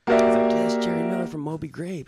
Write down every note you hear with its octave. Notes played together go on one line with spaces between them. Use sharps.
A#3 F#4 G4 A#4 D5 E5